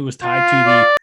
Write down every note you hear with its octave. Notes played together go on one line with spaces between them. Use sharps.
F4
D5